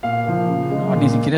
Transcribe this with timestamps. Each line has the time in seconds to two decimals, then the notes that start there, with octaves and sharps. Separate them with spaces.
0.03 A#2 F5
0.26 F3 A#3
0.48 C#3
0.71 G#3
0.94 A#2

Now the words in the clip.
No, ni siquiera